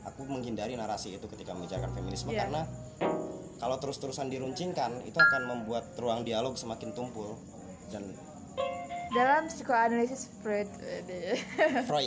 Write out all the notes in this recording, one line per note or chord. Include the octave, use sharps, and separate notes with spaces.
B1 B2
E3 F#3 G3 A#3 C#4 D#4
F6 G#6
C5 C#5 F5
F5
C6
E5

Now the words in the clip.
Aku menghindari narasi itu ketika membicarakan feminisme Iya. karena kalau terus-terusan diruncingkan itu akan membuat ruang dialog semakin tumpul dan dalam psikoanalisis Freud eh,